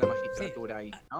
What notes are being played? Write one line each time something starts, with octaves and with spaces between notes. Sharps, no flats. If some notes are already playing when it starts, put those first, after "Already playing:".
C5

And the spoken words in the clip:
la Magistratura ahí, ¿no?